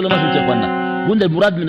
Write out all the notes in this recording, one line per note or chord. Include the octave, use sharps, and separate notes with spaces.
F#3 C4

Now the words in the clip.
ولا ما فهمتوا يا إخواننا؟ قلنا المراد من